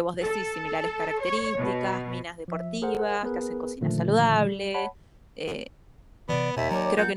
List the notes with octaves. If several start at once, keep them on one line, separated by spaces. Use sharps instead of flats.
A4
C#5
B2
F3 E5
G#4 A#4 C5 F#5
B3 G#4 A#4 B4
A#2 D3 D#3 F3 A3
G3
C#5 F#5 A5 B5
C3 E3 B3 D5
E1 D#2 B2 E5
F#3 C#5 D5 A#5 D6
A#2 F#3 A#3 C#4 G6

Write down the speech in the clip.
vos decís, similares características, minas deportivas, que hacen cocina saludable. Eh, creo que